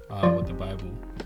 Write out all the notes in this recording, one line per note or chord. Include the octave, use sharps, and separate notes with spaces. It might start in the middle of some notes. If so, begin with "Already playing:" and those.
F3 F4 D5